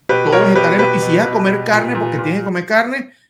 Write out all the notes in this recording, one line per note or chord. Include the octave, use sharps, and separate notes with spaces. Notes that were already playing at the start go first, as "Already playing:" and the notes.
B2 G4 B4
B2 A#4 C#5
B2 G4 B4
B2 G4 B4
B2
B2
B2
A#2
A#2
A#2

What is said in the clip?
todo vegetariano. Y si vas a comer carne, porque tienes que comer carne,